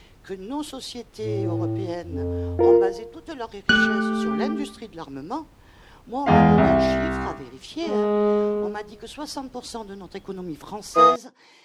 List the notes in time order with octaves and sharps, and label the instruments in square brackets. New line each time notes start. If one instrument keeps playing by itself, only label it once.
[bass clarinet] A2
F2
[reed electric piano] F4 A#4
[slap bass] A3 [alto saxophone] G4 [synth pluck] F#6
[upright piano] E2 G#3 F5
C2
[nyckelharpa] G#3
[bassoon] E3 [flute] D#6